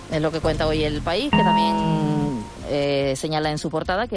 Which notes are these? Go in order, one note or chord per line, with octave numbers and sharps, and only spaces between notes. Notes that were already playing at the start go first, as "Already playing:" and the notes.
E1
E3 G#3 A#5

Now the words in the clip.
Es lo que cuenta hoy el país, que también eh, señala en su portada que